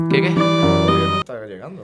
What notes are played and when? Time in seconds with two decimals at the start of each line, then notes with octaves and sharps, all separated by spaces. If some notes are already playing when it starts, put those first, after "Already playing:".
Already playing: E3
0.11 G3
0.37 E3 D5
0.62 F#2
0.88 G3 D#5